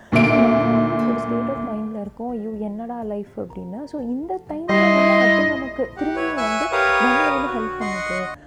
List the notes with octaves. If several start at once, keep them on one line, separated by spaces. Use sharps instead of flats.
D2 A#2 E5 D7
G3 E4 D#5 C6
G4 F#5
E4 B4 C#5
E5 G#5 C#6 E6 F#6
G4 A#4 B4 C#5 F5 D#6
F#4
D#5 F#5 C6 C#6